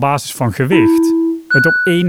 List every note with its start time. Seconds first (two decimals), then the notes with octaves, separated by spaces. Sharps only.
0.72 E4
1.50 F#6